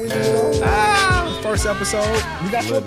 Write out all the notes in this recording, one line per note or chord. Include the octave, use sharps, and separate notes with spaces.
A2 C3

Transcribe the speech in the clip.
We you know. Ah! First episode. You got your it.